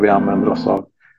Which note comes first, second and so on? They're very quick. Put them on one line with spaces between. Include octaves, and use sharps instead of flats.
E3 C4 B3 A3 A#2